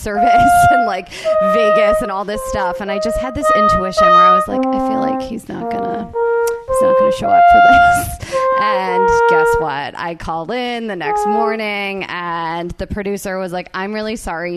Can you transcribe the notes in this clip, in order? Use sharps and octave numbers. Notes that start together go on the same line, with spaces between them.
F5
D#5
C5
D#5
D#5
D#5
C4
A#3
A#4
C5
F5
C5
A#4
G#4